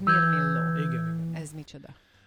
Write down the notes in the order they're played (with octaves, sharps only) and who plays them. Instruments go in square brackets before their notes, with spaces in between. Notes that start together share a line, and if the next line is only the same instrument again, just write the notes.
[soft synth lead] E3 [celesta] E6 G6 G#6